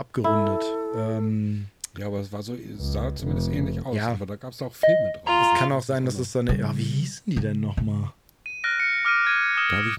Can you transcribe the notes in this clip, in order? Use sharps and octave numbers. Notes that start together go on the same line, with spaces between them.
E4 A4
C#2
F1
D#5
F4 A#5
C#3 G3
C#3
C#3
D#7
F6 F#6 A6 A#6 D7
C#7
D6 F6 D7 D#7
G#6 D#7
D#6 F6 E7 G7